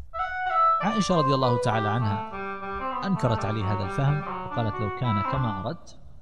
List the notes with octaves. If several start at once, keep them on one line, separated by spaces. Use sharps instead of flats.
E5
F#5
F#5
E5
D5
C5
B4
G4
A3
G3
G3
C4
B3
A3
A3
G3
F#3
G3
G3
G3
F#3
D4
F#4
E4
C4
D4